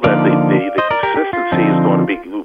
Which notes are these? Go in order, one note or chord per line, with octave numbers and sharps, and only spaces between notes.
D3 F3 A#3 D#4 D5 F5
C5 D#5
A#4 D5
G4 A#4
G4
F4
D3 F3 C4 D#4